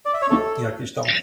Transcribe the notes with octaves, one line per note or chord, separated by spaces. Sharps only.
D5
E5
C#5
A4